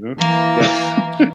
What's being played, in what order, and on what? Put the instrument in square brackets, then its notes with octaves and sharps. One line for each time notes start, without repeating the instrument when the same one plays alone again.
[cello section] E3 [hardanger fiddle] A#3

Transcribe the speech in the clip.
know? Yeah.